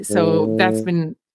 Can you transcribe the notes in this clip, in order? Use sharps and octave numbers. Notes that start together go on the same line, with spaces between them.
G#2
A2